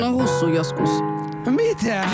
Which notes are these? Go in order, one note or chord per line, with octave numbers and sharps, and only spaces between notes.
C#2 C#3 F#3 B4
G#2 D#3 G#3 D#4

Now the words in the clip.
No hussu joskus. Mitä?